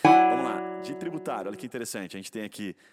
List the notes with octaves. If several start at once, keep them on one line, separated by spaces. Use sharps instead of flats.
F#3 E4 D5 F#5 G#5